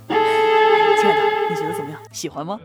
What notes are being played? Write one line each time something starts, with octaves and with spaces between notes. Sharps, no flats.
G#4 A4